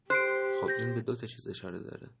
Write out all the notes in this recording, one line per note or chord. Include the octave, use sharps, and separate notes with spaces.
G4 C5 F#6 C7 D7
G6 A#6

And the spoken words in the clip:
خب این به دو تا چیز اشاره داره.